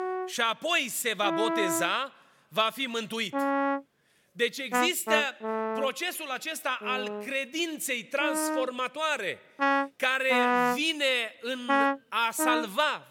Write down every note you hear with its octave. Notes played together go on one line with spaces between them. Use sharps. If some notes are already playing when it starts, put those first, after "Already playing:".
Already playing: F#4
E4
C#4
B3
A3
A3
G#3
D#4
C#4
B3
C#4
D#4